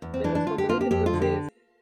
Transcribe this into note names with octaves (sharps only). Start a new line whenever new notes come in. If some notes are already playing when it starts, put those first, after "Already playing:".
E2
C4
E3 D4
D4
D3 F4
G4
A#3 F4
G4
F2 G4
F4
D3
G4